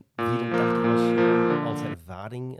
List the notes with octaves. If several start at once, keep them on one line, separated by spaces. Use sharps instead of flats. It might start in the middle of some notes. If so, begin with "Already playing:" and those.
A#2
F3 A#3
A#2
F3 A#3
D3